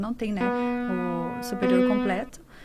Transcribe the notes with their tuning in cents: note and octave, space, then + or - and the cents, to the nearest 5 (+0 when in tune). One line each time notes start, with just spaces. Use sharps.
B3 -25
B3 +25